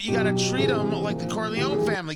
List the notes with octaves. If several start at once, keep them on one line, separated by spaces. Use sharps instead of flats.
B2 F#3 G4
C3 E3 G#4
A#2 F3
A2 E3 G4
G#4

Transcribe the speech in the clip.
You got to treat them like the Corleone family.